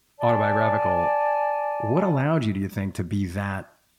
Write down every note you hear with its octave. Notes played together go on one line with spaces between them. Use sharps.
D5 G#5 A5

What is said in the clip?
autobiographical. What allowed you, do you think, to be that